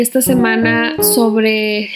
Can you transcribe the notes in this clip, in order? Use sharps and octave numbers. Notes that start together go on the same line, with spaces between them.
D#3 F#3
F#4
A#2 D#4
F#3 D#4 G#4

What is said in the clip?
esta semana sobre